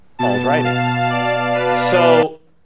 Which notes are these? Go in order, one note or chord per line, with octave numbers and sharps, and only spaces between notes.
B2 A5
F5
D5
B4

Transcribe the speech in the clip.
Paul's writings? So,